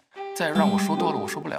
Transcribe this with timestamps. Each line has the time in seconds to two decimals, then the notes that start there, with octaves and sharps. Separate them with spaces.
0.16 G4
0.55 G3 G#3
0.97 C#4 F#4 A4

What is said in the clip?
再让我说多了，我说不了。